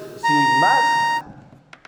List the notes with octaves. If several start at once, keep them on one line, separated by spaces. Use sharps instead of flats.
A#5